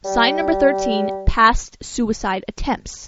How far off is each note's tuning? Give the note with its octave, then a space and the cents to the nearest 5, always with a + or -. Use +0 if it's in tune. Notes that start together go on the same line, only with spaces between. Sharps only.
G3 -20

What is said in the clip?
Sign number 13, past suicide attempts.